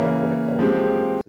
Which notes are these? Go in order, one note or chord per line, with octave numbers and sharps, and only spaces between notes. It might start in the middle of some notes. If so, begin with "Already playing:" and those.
Already playing: C#3 E3 A#3 C#4
F3 G#3 C4 G4